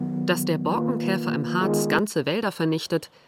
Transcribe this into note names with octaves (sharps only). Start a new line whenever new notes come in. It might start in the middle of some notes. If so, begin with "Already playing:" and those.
Already playing: D#3 F#3 B3
D#3 A#3 F4 B4
D#3 G#3 B3 F4 G#4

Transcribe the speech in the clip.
Dass der Borkenkäfer im Harz ganze Wälder vernichtet,